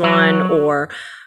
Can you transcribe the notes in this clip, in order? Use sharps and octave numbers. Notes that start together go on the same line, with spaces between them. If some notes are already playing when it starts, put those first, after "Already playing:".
F#3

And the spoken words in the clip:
one or